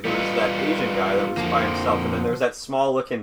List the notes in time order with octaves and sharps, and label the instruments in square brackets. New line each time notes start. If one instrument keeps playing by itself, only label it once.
[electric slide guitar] G3 B3 D#4 [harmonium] F4
[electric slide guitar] F2 A#3 [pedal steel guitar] D3 F3